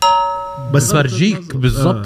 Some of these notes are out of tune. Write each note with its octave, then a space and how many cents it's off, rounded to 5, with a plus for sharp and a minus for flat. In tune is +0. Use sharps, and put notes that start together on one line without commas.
C#5 +20 A#5 +0 E6 -40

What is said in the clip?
بس بفرجيك بالضبط.